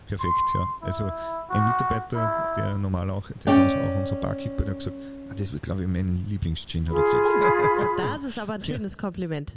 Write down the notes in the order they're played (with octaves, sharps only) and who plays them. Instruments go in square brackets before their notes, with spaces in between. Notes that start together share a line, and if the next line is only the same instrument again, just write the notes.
[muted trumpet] C6
E4
F#4
E4
[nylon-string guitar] C#4 D5 G5
[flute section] F4 G#4 B5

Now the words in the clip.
Perfekt, ja. Also ein Mitarbeiter, der normal auch, der ist auch unser Barkeeper, der hat gesagt, ah, das wird glaube ich mein Lieblingsgin, hat er gesagt. Oh, oh das ist aber ein schönes Kompliment.